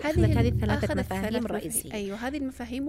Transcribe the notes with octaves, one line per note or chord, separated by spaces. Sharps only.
D#1 G#1 G#2 B2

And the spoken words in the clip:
أخذت هذه الثلاثة مفاهيم الرئيسيه أيوه هذه المفاهيم.